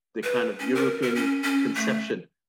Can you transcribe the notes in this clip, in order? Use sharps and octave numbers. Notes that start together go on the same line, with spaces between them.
B4
C#4
A#4
A#4
C#4
C#4
A3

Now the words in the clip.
the kind of European conception